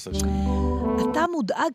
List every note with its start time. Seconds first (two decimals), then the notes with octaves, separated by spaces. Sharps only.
0.11 D2 G3
0.46 B3
0.80 A3 B3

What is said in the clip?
שנים. אתה מודאג